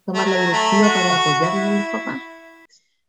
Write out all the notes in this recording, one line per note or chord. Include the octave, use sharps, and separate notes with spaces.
A3
F#3
A3
F#4
E4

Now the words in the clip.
tomar la directiva para apoyarlo a los papás.